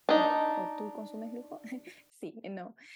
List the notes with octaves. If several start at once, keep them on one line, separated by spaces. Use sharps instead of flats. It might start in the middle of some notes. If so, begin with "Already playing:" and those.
D4 D#4